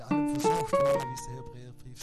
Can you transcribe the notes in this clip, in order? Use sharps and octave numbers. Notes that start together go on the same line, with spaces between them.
D4
A4
C#5
A#4